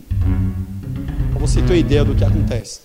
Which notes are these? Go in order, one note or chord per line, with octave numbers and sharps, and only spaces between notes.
G2
F#2
G2
C3
C#3
D3
C3
B2
C#3
C3
B2
A2
A2
G#2
G2
G#2
A2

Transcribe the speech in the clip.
Para você ter uma ideia do que acontece.